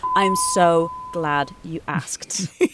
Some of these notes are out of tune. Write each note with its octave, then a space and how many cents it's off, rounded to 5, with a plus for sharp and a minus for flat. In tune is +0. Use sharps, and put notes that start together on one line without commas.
B5 +35